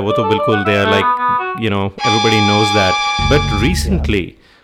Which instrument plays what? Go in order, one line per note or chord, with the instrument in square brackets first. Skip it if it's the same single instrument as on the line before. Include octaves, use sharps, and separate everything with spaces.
[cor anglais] D5
A4
D5
F#5
E5
A3
B3
B3
F#4
[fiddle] G#5 D6
[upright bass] F#1 D2